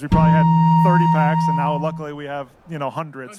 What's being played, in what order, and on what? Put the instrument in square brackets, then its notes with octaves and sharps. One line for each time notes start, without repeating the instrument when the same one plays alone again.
[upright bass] D3 E3 [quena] A#5